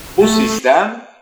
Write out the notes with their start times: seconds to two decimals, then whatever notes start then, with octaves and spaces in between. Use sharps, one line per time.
0.20 A3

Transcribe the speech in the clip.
bu sistem